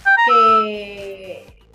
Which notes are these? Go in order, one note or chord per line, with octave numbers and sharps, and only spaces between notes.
G5
A#5
E6